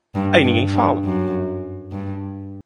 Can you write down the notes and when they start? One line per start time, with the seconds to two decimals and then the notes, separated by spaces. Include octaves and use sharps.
0.15 G2
0.44 G2
0.74 G2
1.04 F#2
1.92 G2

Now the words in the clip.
Aí ninguém fala.